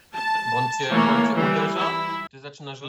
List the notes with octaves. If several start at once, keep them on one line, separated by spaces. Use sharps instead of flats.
A5
E3 A3 A#3 C#5
E3 G3
E4